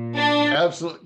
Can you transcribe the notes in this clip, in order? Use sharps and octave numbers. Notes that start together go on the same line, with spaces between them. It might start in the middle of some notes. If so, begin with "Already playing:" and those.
Already playing: A#2
D4